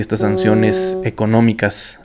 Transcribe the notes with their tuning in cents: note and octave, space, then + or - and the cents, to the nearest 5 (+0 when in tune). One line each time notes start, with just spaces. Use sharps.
F#3 +20